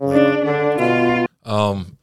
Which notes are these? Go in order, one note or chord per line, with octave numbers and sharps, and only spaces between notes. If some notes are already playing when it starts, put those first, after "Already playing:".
Already playing: C#3
D4
D3 D4
B2 F4